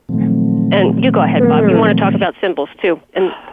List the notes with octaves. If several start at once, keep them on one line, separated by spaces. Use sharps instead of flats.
A#2 D#3 F3 F#3 A3 C4